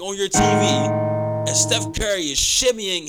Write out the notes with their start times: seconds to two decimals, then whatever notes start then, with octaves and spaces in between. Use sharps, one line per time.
0.34 A2 D#3 G#3 D#4 F#5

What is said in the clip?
on your TV and Steph Curry is shimmying